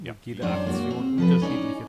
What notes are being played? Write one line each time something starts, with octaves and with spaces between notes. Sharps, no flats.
F#2 F#3 D4 C5 D5
A#3 F#4
C4
F3 A4 B4
C#4 D#4 D5